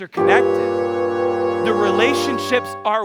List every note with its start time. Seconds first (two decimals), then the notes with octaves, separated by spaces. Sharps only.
0.17 G2 A#2 G4 B4 C#5